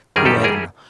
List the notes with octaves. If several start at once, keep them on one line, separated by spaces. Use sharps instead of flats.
F#2 D#3 G3 G#4 A#4
G4 A4
G#4 A#4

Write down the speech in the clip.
cuernos.